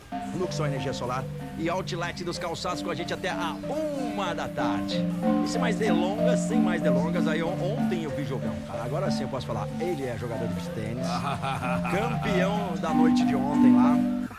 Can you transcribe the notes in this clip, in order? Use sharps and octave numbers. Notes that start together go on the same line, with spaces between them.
G3 C4 F5
D3 D5
C5
G3 C4
C5
D3 B4
G3 C4
D3
G3 C4
E3 C5
G3 D4 D5
E3 F5
G3 D4 E5
E3 D5
G3 D4
E3 D5
G3 D4 D5
F3 C5
A3 D4 C5
F3 F5
A3 D4 F5
F3 E5
A3 D4
F3
A3 D4
D3 D5
A3 C4 F5
D3 C5
A3 C4 D5
D3 D5
A3 D5
C4
D3 B4
C5
A3 C4
G5
D3 F5
F3 C4 E5
B4
D3 C5
F3 C4 E5
D3 F5
F3 C4 E5
D3 G5
F5
F3 C4
E5
G3 F5
B3 D4 G5
G3 F5
B3 D4
G3 D5